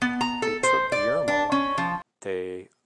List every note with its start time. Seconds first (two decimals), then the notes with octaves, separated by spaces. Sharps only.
0.02 B3
0.21 A#5
0.42 A4
0.63 C5
0.92 D5
1.28 D4
1.52 C#4
1.78 F3